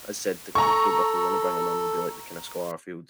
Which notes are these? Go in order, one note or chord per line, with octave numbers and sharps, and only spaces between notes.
A4 A#5 C#6